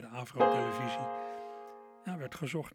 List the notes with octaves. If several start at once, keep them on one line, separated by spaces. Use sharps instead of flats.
A#3 G#4 C5